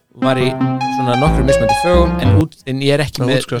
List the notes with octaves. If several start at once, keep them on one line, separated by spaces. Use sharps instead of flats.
C4
C3
C4
G#5
G5
A1
C#5
G#5
C2
F3
G2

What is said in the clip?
Var í svona nokkru mismöndi fögum en, Mm. út, en ég er ekki með